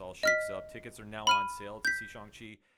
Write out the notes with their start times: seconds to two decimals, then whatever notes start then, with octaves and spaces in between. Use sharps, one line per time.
0.23 D#5 F6 B6
1.27 B5 F6 D#7
1.85 G6 B6